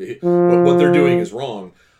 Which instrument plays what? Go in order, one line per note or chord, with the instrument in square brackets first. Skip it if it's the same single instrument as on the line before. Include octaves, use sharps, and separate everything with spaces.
[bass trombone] F3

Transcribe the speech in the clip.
what what they're doing is wrong.